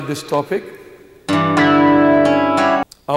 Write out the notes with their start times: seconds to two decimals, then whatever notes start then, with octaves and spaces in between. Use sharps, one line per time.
1.29 G2 E3
1.57 D3 E4
2.25 C#4
2.57 G3 F#4 C#5